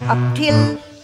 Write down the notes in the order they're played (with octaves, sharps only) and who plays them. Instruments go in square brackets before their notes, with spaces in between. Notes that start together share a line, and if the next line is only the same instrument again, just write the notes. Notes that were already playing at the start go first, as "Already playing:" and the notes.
Already playing: [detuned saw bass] B2
A2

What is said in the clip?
Up till